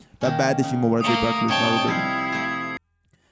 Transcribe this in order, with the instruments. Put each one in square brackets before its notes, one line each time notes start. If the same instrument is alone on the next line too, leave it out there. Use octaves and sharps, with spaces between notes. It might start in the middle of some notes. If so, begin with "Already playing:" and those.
[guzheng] D#3 A#3 C#4
C#3
[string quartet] A3 A#3 A#4 [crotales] D#6 C#7
[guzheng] G2 C3 G#3 [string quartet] C#5 G5 A5
[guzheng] F3 G3 F4 [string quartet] E4 [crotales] E6 G#6 C7
[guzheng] F3 A3 [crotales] G#6